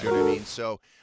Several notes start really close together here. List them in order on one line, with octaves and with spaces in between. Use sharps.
A#4 F#4 D4 A4